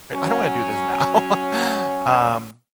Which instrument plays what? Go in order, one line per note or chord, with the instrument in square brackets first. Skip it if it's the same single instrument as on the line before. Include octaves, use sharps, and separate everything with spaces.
[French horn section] F#3 C#4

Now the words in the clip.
I don't want to do this now. um,